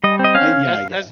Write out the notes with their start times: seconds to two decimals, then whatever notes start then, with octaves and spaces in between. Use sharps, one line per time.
0.04 G3 D#5
0.19 C4
0.24 D#5
0.35 C#4 F5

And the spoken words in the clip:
I yeah. I has, has.